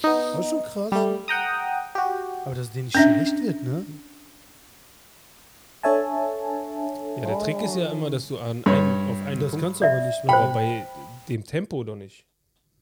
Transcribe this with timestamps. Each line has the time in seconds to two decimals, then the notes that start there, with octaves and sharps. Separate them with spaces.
0.04 B3 D#4
0.92 G3 A3
1.28 F#5 G5 A#5 D#6
1.95 F#4 G4
2.95 C#4 D4 E5
5.83 D4 A4 C#5 E5 G#5 A5
8.66 G2 C#5 C6
9.82 D5 E5
10.29 C5 G5 B5